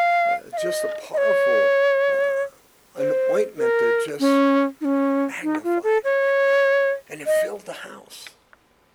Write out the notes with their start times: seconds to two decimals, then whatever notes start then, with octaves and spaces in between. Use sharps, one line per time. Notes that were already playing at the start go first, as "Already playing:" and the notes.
Already playing: F5
0.53 F5
0.58 D#5
1.14 D#5
1.18 C#5
2.98 C5
3.59 A#4
4.20 C#4
4.81 D#4
4.85 C#4
5.43 D#4
5.64 F4
5.84 A4
6.04 C#5
7.26 D#5